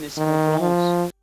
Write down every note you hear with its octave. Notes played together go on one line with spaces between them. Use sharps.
D#3
F3